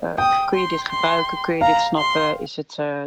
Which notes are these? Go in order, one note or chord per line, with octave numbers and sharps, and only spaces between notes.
G5 D#6
C6
C6
F5 A#5
C6